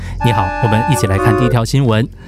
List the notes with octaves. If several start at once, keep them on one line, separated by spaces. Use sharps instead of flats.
D4 G#5 A5
F#4 D5 D6
D#4 F4 F#4 C#5 D#6
F#4 A4 C5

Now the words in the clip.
你好，我们一起来看第一条新闻。